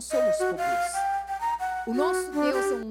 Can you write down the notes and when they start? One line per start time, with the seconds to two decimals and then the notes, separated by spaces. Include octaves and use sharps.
0.11 D#5
0.39 F#4
0.58 F5
0.94 G5
1.28 G5
1.41 A#5
1.60 F#5
1.94 F#4
2.33 D4
2.53 G4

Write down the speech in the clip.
somos robôs. O nosso Deus é um